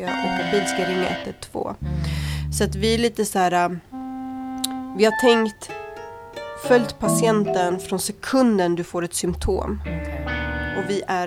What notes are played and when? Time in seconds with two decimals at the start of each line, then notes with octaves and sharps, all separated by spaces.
0.08 C4 B4 F5 F#5 A#5 G6
0.39 E4 D5
1.82 D2
3.93 C4
5.11 A5
5.69 G#4 A4 E5
5.96 A#4
6.33 A#4 D5
6.64 D3 C#4 D5 A5
7.04 E3 G#3 A#3 E4 D5 E5
7.45 G4 E5 F#5
9.29 D2
9.86 D#3 D4
10.26 A#2 B3